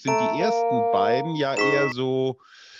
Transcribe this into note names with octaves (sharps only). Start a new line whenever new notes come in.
A3 A#5 D7
A#3
G#2 C#6 B6 E7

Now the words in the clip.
sind die ersten beiden ja eher so,